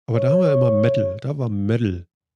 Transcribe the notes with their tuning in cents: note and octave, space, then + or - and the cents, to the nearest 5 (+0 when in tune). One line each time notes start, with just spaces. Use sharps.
C#5 -15